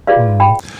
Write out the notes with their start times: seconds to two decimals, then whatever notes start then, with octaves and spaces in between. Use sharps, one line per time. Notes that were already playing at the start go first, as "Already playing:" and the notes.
0.07 F4 G#4 B4 D5 F5
0.40 G5 B5